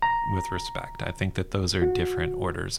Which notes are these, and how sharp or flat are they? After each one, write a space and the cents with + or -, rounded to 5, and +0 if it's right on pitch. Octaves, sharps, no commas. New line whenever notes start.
A#5 +0
F#4 -20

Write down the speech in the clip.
with respect, I think that those are different orders